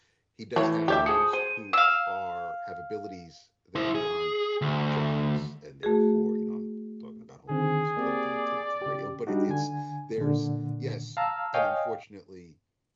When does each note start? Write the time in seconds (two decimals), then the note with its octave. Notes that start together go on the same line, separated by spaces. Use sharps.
0.56 E3 A3 C#5
0.88 D2 G4 C#5 E5 D6 G6
1.06 F3 G#4 D#6 C#7
1.33 C5 D#7
1.73 F5 E6
3.76 E4 C5
3.95 G#4
4.61 D2
5.83 A3 F#4 G#4
7.50 D3 D#3 C4 G#4
7.97 A#3 C4 G4 D5
8.82 C#3 G4
9.27 G3 D4 D#4 F#4
9.49 D3 G#5
10.18 A#2 D3
11.17 F5 A5 A#5 E6 F6
11.54 C#5 D#5 F5 G5 G#5 D#6